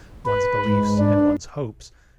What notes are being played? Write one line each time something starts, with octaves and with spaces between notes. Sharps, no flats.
B4
G#2
D4